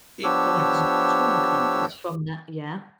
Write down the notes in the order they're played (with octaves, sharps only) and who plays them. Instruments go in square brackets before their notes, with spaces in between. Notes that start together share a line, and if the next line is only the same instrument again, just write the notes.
[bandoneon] F3 B3 D4 G4 C#5 E6